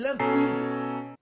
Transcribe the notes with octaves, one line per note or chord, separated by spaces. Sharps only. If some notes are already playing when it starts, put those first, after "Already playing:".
B2 C#4 A4 G#5 A#5 C7